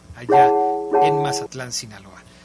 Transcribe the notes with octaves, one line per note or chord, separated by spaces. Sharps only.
E4 G#4 C#5 F#5 A5
E4 G#4 C#5 F#5 A5